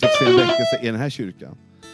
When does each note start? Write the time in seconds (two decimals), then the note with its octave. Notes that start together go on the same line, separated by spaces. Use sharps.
0.04 D#5
0.15 D5
0.27 F#4
0.38 F4
0.49 E5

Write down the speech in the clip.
fick se en väckelse i den här kyrkan.